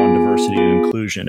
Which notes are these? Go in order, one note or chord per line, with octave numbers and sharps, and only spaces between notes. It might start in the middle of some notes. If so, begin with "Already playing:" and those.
Already playing: B3 F4 G#4 G#5
B3 F4 G#4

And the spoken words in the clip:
on diversity and inclusion